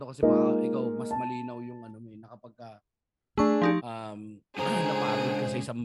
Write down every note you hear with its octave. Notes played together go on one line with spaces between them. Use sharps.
G#3 A#3 D#4 F4
A5
A3 D4 G#4 C#6
F3 D#4 G4
C#2 F#2 D3 G#4 C5 A#5